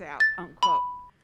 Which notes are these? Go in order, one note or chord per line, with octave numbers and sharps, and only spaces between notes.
A6
B5